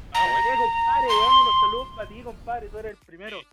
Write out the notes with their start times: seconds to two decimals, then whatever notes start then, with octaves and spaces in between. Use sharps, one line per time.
0.15 A#5
1.09 C6